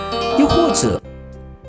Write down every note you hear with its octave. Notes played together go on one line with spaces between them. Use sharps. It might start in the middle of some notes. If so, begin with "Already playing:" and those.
Already playing: G3
A#3
F4
C2
A#3 D#4
G2